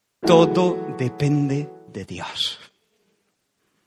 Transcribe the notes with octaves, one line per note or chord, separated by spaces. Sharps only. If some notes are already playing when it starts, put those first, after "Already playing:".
E3 F#3 A3 E4 F#4 G#4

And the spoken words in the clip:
todo depende de Dios.